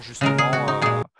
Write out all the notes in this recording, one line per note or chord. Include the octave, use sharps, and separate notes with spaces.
C#3 G#3 A#4
G#4
F#4
D#4
A#2 G#3 G#4